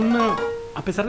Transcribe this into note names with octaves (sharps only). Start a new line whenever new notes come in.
D#5
F#5
C#6
G#5
A#4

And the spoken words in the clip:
una... A pesar